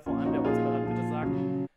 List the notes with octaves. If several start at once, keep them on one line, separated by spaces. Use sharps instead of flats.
A#2 F3 C#4 F4
D#4 F#4
A#2 F3 F4 G#4
A#2 F3
C#3 F#3